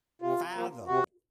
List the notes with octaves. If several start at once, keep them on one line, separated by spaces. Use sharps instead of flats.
C3 F4
F3 A#3
C3 F#4